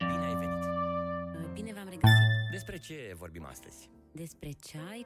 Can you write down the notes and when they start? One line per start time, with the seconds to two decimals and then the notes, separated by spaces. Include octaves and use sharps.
0.01 F2 D5
2.04 A2 A6